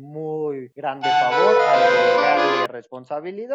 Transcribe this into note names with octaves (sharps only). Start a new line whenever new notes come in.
F#5 A5
A4 B4
D#5 F5
B4 C5 F5
D4
F4 G#4